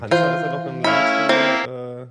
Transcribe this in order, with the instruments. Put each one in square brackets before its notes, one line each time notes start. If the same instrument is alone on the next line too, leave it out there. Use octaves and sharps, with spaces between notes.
[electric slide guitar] E3 [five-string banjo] F4 C5
[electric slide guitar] A3 F5 [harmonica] C#4 E4 [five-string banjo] B5
[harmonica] A#3 E4 [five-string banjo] C4